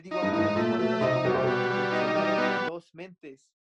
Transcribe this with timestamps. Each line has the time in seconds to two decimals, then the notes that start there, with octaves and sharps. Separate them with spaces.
0.11 D#4
0.22 G2
0.31 A2 D#4
0.39 G#2
0.55 A#2 A3
0.79 B2 A3
1.01 C3 D#4
1.24 B2 G3
1.34 C3
1.43 B2 B3
1.70 G3
1.92 D#4
2.16 G3
2.38 B3